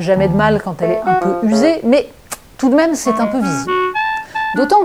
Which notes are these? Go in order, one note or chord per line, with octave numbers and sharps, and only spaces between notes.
D#2
A3
F#4
F3
C#3
A3
G#3
C#4
F#4
A5
A5
D4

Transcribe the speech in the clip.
jamais de mal quand elle est un peu usée, mais tout de même c'est un peu visible. D'autant